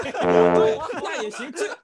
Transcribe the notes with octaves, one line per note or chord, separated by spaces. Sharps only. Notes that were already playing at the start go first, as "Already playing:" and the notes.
F2 A4 D#5